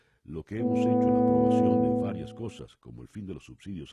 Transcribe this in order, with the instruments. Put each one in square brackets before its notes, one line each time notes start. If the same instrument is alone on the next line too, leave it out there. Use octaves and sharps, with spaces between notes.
[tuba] A2 [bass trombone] B3